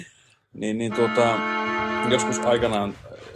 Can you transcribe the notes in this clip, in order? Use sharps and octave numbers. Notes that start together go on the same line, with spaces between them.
A3 D#4 F4